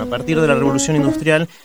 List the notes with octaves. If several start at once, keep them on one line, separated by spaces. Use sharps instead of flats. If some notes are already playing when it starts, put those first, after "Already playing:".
Already playing: B3
A#3
A#3
C#4
C#4
D#4